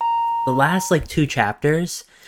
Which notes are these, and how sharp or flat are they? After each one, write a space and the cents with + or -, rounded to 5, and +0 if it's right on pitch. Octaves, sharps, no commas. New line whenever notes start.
A#5 -5